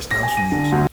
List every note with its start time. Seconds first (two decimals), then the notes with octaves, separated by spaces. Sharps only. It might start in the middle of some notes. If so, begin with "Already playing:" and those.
0.11 A#6
0.23 G#5
0.37 D#7
0.52 D3
0.72 D2